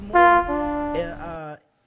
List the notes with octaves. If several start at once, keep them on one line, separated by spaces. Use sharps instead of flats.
F4
D4